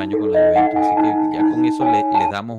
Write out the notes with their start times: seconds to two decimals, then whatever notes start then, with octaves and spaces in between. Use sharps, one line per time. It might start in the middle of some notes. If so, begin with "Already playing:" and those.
Already playing: D#4
0.13 A4
0.35 D#5
0.56 D#4 F#5
0.76 G#5
0.97 D#4 A5
1.39 D#4 A5
1.81 C#5 G#5
2.15 A5